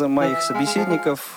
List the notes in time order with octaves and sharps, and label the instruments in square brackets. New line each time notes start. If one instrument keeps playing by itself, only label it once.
[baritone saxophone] E3 [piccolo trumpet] E5
[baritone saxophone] G#3 [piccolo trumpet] F5
[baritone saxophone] G#3
F3
G#3